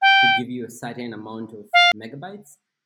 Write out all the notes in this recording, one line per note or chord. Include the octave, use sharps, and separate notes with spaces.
G5
F5